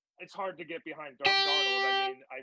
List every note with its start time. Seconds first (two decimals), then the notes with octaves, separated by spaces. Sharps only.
1.26 G4